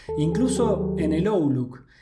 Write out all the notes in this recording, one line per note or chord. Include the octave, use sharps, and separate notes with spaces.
D#2 A4
D#2
G#4
F#3
G4
D#2
F#3
D#2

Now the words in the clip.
incluso en el Outlook,